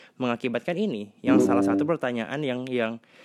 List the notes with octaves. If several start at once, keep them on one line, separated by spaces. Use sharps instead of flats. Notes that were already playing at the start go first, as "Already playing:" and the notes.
F#2
G#2
B2
G2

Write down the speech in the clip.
mengakibatkan ini. Yang salah satu pertanyaan yang yang